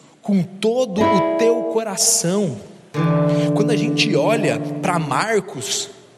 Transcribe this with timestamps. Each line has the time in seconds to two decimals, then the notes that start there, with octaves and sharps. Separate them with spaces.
0.98 E4 G#4 D5 D#5
2.94 D3 E3 G4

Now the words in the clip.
com todo o teu coração. Quando a gente olha para Marcos,